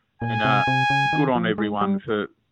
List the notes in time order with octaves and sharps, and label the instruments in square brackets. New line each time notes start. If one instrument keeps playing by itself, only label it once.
[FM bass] A#2 [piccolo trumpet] G#5
[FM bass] C3
C3
C#3
D#3
F3
G#3
G3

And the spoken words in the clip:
and uh, good on everyone for